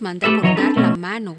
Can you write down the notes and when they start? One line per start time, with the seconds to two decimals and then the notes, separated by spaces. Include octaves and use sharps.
0.24 A3 G4 A4 B4 E5
0.42 F#2 E3 F#3 C#5 D#5 A#5
0.56 C4 D4 G#4 A4 B4
0.76 B2 A3 C4 C#4